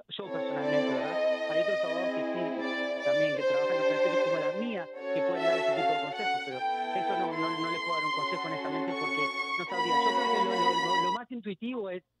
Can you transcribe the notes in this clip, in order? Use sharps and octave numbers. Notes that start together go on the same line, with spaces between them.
C4 E4 A4 C#5
D5
D#5
C4 E4 G#4
D5
D5
D4 C5
G4
C#4 F#4 A4 C#5
E5
F5
F#5
B3 E4 A4 G5
C6
C#4 F#4 A4
C#6
A#3 C#4 F#4 B5
B5